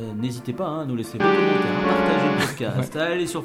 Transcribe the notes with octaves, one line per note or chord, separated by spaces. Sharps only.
F#3 G#3 D4 G4
A3 C#4 F4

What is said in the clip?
N'hésitez pas hein, à nous laisser vos commentaires, à partager le podcast, à aller sur